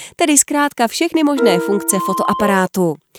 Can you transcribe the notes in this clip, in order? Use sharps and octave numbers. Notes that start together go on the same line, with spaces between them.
E4 A#4
C6
C#5